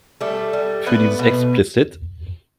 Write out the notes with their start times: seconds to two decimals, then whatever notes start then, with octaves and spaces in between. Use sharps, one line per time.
0.20 G3 A3 A4
0.53 G3
0.86 A3 B3 B4
1.19 B2